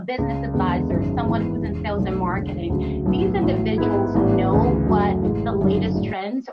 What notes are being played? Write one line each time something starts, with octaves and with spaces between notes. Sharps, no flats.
C#2 C#3 G#3
E2 D3 G#3 B3
G#1 F#2 C#3 G#3
G#2 E3 B3 E4
E1 E2 C#3
B1 B2 A3 D4
E1 E2 D3
D2 C#3 F#3
B1 A2 F#3 B3
A1 A2 F#3
G#2 G#3 B3 E4
A1 A2 E3 B3 D4
D2 C#3 E3
F#2 C#3 F#3 A3
A1 A2 G#3
F#1 F#2 D3
A2 G#3 D4 F#4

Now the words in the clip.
business advisor, someone who's in sales and marketing. These individuals know what the latest trends